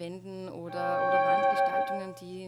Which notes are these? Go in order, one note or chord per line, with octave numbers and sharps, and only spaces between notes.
C#5 G5